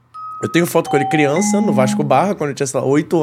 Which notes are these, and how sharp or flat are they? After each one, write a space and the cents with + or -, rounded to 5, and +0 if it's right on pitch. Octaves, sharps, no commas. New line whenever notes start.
D#6 +30
G5 -35
G#3 +0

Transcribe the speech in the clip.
Eu tenho foto com ele criança, no Vasco Barra, quando eu tinha, sei lá, oito